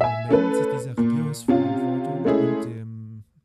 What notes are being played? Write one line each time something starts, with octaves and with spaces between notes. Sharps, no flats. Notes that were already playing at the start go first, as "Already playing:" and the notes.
E5 G#5
A3 C#4 A4 B4
A#2
C3 C#4 F4
G#3 A3 C#4 E4 G#4